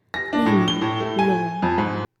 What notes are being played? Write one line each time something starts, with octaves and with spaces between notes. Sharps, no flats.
A#6
D4
A2
G7
A2
A3
G#5
F2
G#2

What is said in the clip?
例如龙、